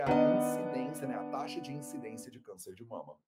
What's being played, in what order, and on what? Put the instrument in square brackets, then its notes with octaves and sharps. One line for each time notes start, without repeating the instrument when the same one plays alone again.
[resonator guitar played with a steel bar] D#3 D#5 [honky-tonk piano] B3 D4